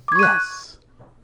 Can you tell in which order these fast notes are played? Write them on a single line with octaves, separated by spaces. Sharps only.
D6 G#6 C#6 D#7 F#6